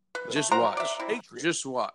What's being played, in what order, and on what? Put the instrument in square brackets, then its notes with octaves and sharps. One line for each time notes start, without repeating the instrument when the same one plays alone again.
[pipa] B4
A3
F#4 A#4 C5 A#5
D5 E5
C4 E4